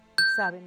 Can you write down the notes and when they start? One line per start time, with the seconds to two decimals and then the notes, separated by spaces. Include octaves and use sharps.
0.18 G6